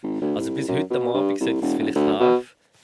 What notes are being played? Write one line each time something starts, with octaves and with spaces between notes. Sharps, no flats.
G#1
D2
C2
F#2
B2
G2
C2
E1
E1
D2
B2